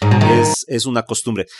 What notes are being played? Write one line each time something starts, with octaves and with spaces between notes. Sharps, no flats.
G#2
B2
D#3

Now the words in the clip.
es, es una costumbre.